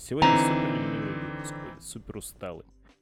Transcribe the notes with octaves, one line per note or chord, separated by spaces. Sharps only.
D3 E3 C4 D#4 A#5